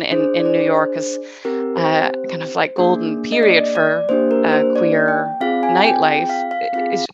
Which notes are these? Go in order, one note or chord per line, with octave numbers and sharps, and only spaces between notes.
D4 G#4 C5
D5
C5
C4 G4 A#4
C5
A#3 D4 G#4
D#5
D5
D5
A#3 D4 G4 C5
A#4
C5
D5
G5
C4 F4 G#4 F5
G#5
G5
G5
F5
F5
C4 F4 G#4 F5